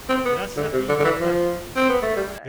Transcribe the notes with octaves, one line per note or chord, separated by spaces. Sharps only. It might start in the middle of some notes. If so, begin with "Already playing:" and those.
C4
B3
D3
C3
D3
D3
E3
F3
C4
B3
A3
G3